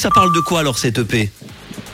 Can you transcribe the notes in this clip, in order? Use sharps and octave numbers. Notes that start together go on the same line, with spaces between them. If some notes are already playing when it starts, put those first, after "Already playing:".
D6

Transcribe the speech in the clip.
Ça parle de quoi alors cet EP